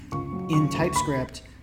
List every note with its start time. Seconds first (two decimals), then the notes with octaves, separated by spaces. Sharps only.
0.12 C#2 C#6
0.33 F#3
0.53 C#3 C#6
0.74 D2
0.95 D2 B5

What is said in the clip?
In TypeScript,